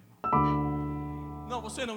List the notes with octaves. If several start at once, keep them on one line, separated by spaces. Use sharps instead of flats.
E6
D2 D3 B5 D6